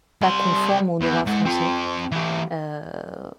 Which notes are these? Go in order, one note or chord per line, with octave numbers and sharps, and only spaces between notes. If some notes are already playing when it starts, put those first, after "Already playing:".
G3 C6
E2
G#3 F#5
C4 F4
E3 G4